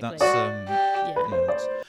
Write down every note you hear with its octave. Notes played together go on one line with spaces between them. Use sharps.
F#4 D5
G4
B4
C5
D5